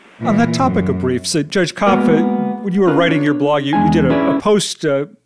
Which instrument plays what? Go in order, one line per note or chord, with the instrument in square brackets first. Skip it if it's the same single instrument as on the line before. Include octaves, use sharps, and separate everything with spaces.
[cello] A#2 E3
F#2
[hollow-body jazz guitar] G#3 A#3 B3 F#4 A#4
C#4 F4 A#4 B4
D4 C#5
E2 G#3 D4 G#5
C#4 E4 G#4 B4 C#5 D5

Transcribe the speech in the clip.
On that topic of briefs, uh, Judge Kopf, when you were writing your blog, you, you did a, a post uh,